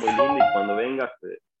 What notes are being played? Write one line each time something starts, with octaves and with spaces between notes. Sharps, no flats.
G#5
C#5
G#5
F5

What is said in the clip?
muy linda y cuando vengas eh,